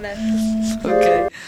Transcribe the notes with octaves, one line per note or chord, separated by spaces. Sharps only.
A3
F4 G4 G#4 C5 D5 F5